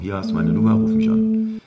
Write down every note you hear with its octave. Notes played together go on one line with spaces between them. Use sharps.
A3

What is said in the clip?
Hier hast du meine Nummer, ruf mich an.